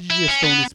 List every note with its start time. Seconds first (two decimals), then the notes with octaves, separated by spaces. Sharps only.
0.10 E4
0.28 C#4
0.44 B3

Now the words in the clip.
de gestão nesse